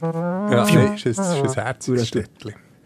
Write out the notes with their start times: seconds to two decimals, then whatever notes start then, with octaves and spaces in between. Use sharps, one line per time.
0.02 E3
0.13 E3
0.22 F3
0.32 F#3
0.41 G#3
1.17 G3
1.26 F3
1.35 C#3
1.45 C3